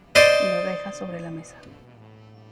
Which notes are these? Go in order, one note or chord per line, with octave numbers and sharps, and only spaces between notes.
C5 D5 D#5